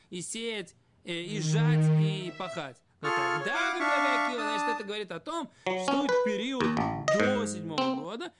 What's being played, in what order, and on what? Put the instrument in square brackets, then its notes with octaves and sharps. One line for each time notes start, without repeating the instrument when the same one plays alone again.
[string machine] D#3
E5
[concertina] F4 G#4 A4 C#6 F6
C#5
E4 F5 F#5 D6
D4 E5 F5 C#6
D4 A5 D#6
[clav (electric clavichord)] F#3
C#4
B4
D#2
A1
D#5
G#2
C4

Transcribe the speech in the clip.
И сеять, э, и жать, и пахать. Говорит, тогда, говорит Рабиакива, значит, это говорит о том, что существует период до седьмого года